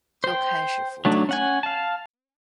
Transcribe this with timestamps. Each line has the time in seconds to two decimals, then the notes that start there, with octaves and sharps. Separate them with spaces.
0.24 C5 G5
1.05 F#3 A3 D4 D#4
1.29 C#4 F#5 G#5
1.63 F5 A5